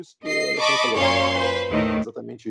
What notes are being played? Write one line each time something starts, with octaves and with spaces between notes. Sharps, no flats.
D#5 C7
D#5 A5 B5 C#6 D6
F#2 A#2 C#4 C#5 F5 C6
B4 C5
D#2 A2 D#3